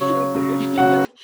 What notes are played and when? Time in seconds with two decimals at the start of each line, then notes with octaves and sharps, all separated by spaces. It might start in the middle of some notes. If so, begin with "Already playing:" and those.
Already playing: C#3 F#3 C#5 C#6
0.35 C#3 F#3
0.78 C#3 F#3 F#4 F#5